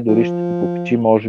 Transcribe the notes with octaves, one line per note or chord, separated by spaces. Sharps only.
F3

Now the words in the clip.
дори ще се покачи може